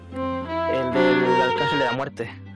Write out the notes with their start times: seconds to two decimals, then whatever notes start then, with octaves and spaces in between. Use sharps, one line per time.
0.15 C4
0.47 E4
0.92 F#3 D4
1.27 A#4
1.58 A#4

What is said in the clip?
El del Arcángel de la Muerte.